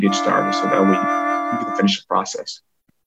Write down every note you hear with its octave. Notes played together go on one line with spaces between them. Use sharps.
D4 E4 F5 D6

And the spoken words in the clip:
get started, so that way you can finish the process.